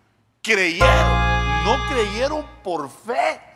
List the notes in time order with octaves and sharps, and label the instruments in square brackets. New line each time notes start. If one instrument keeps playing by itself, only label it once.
[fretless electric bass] A#1 [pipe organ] G#4 D6 [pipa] C5 F5 [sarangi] G#5